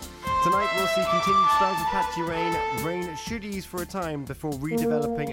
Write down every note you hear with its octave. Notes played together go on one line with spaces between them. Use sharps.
C5
E5
D6
A5
B4
A4
A#3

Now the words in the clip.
Tonight we'll see continued spells of patchy rain. Rain should ease for a time before redeveloping